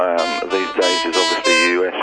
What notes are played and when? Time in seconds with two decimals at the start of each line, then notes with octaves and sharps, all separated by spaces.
0.17 F4
0.49 D4
0.81 E4
1.13 E4
1.44 C5